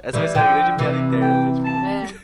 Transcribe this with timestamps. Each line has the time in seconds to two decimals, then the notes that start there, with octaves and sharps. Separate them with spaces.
0.13 E3 G3
0.35 D3 F3 G5
0.78 C3 E3
1.21 G5
1.65 A5